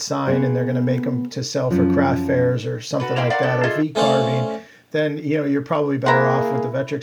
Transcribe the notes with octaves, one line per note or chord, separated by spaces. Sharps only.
A#3 B3 G#4 C5
F#2 F3
F#4 A4 B4
G#3 A#3 E4 C5 F5 G5
A#4 C5 D5 F5 F#5
B2 B3 D4 A4
F4 G#4 A4 C5 D#5 E5
A3 C#4 C5 D5 F5
A#3 E4 G#4 F#5 A#5 C6